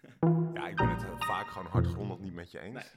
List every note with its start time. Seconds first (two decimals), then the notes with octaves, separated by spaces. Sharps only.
0.23 E3 F4
0.77 A#1 B2 G3 A#5 D#6 G6
1.21 A#5 D#6 A#6
1.75 F2 B2